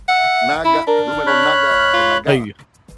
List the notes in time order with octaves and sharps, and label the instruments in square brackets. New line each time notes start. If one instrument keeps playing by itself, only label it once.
[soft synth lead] E5 [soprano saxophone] F#5
[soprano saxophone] E4 [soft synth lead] B5
[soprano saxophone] D4 [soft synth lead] A#4
[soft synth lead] F6
[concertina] C#5 B5 F#6
[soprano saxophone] F4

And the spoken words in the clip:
naga, blume con naga Dios.